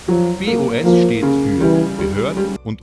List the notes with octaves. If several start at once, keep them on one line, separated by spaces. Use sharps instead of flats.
F3 F#3
A#3
F3 A#3
C#3
E3 G3
G3
G3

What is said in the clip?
BOS steht für Behörden und